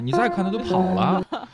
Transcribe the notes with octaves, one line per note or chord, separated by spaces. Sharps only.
F4
F#3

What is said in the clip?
你再看他就跑了，